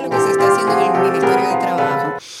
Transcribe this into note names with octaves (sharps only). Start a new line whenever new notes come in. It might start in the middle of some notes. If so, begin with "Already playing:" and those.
Already playing: G2 E3
C4 G4 A4
C4 F4 G4
F3 F#4 G#4
C3 G4 A4
B3 G#4 A#4
F3
C#3 A4 B4